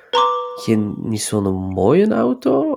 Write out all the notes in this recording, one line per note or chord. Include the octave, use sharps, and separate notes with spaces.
B4 A#5 C6 D6